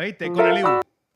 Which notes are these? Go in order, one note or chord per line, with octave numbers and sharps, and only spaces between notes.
F3
F4 A4 A#4 E5
F5
F#4 D5 F#5 B5 E6